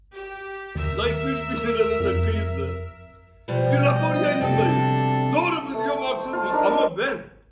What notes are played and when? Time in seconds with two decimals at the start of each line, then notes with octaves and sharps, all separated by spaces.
0.12 G4
0.75 D#2 A#4 E5
2.00 F2
3.48 B2 F3 G3
3.94 D#5
4.42 C3 D4 A4
5.74 A3
6.07 C5 C#6
6.33 F4 C5 A5
6.52 D4 D#4 A#4